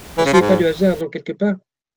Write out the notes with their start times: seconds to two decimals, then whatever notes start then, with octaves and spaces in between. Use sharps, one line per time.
0.18 E3
0.26 C#3
0.33 F3
0.41 G#2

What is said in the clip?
parce qu'il n'y a pas de hasard. Donc quelque part,